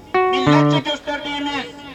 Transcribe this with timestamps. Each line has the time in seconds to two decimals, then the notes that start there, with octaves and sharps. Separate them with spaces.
0.14 F#4
0.47 D3